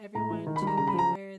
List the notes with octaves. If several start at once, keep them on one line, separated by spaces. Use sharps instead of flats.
A2 A#5
E3
D#3
B5
G3
A#5
C#3 A#5
B5
F3
A#5